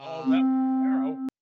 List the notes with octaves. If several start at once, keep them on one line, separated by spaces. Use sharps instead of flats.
C4